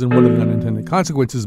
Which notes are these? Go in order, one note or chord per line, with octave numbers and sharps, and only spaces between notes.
E3 B3 F#4 A4 D5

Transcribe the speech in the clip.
and one of the unintended consequences